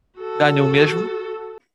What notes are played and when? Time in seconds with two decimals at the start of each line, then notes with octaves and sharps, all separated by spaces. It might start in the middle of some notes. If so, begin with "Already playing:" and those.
0.19 F#4 A4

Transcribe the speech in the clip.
ganham o mesmo.